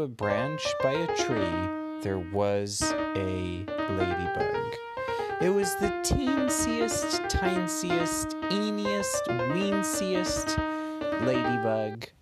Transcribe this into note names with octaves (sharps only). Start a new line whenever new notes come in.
C5
D5
C5
D5
C5
A#4
G#4
F4
D#4
D4
D#4
D#4
D#4
D4
D#4
D4
D#4
D#4
F4
G4
G4
G#4
A#4
C5
A#4
G#4
G4
G#4
G4
F4
D#4
D4
D#4
D#4
D#4
F4
D4
D#4
F4
G4
G4
F4
D#4
F4
D#4
D#4
C5
C5
D5
F4
C5
D#4
D4
D#4
D4
D#4
D4
D#4
D#4
D#4
D4
D#4
D4
D#4
G4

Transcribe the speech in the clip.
a branch by a tree, there was a ladybug. It was the teensiest, tinsiest, eeniest, weensiest ladybug